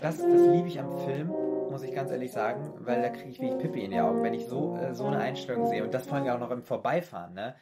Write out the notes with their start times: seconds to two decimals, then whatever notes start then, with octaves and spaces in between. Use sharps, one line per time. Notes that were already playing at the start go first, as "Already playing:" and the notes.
0.18 C3 F3 F4
0.72 C#3 F3
1.25 C3 F#3 D#4
1.79 C3 F#3
2.32 A#2 F#3 G#3
2.85 C#3 F#3 A#3
3.39 A#2 F#3 C4
3.92 C3 F3 A#3
4.46 A#2 F3
4.99 C#3 F#3 G#3
5.52 C#3 F#3 A#3
6.05 A#2 F3 C#4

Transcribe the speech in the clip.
das, das angefangen. liebe ich am Film, muss ich ganz ehrlich sagen, weil da kriege ich wie ich Pippi in die Augen, wenn ich so äh, so eine Einstellung sehe und das vor allem ja auch noch im Vorbeifahren, ne?